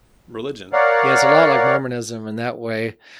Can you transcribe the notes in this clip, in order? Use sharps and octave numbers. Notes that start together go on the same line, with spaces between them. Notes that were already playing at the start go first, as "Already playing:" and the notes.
A#4 C#5 D5 F5 F#5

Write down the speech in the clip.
religion Yeah, it's a lot like Mormonism in that way,